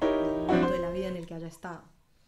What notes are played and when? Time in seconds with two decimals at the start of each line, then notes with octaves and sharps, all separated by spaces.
0.02 D#4 E4 G4 A#4 C#5
0.49 F3 C4 D4 E4 F#4
0.63 C5